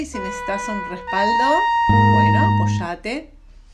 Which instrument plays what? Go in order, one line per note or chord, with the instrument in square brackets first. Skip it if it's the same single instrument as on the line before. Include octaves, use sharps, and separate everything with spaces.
[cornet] B4
A#5
[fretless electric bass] G#2 A#3